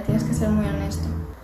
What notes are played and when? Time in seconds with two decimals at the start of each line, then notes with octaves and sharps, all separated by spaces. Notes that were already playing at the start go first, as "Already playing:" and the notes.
0.09 B2 D#3
0.37 E2
0.64 E2 D3
0.92 E2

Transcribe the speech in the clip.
Tienes que ser muy honesto.